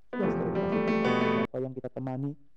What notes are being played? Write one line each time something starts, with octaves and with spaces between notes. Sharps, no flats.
B3
E2 C3 F3 A3
G3
A3
A3
B2 B3
A3